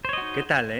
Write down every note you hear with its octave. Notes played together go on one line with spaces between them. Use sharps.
D#4 F#4 C5 C#5 D#5